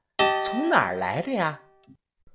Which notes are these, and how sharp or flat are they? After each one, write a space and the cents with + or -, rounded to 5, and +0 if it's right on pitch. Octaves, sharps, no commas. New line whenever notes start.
G4 -20 D#5 +0 A5 +0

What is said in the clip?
从哪儿来的呀，